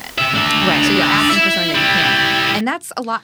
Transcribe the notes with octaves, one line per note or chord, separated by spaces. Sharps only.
C3 E5
D4 E5
E4 E5
G3 E4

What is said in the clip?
it. right. So you're Yes. asking for something that you can't. And that's a lot.